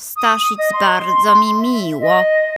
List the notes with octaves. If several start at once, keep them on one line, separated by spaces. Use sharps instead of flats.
D#6
D#5
C6
E5
D#5